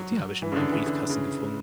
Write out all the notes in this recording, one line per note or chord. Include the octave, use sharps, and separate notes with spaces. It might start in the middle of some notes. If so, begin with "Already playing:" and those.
Already playing: F#3
E3
C#3
D3
E3
D3
C#3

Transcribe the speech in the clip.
Die habe ich in meinem Briefkasten gefunden.